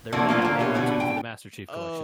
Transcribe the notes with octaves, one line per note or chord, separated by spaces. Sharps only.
E3 F3 A3 A#3 D4 F#4
F#3 A#3 F4 C5
D3 A#3
B2 E3 G4 C#5
B2 D3 F#4 B4
G5